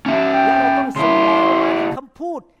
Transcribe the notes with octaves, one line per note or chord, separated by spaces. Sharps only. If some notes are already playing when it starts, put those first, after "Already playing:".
C#4 E5
G5
C#3 E4 C6